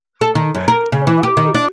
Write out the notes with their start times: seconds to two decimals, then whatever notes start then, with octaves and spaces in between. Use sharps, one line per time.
0.21 A4
0.35 D#3
0.55 F#2
0.68 A#4
0.92 C#3
1.07 E3
1.23 G4
1.37 D#3
1.54 D4